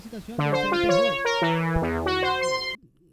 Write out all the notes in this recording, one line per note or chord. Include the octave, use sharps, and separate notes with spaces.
D3
C5
F4
C#5
A#4
E3
E2
F#4
C5
C6